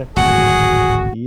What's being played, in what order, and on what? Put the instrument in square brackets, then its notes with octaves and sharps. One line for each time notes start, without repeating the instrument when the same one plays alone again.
[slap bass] D1 G#1 F2 [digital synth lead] F#4 [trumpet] G#4 [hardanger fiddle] F#5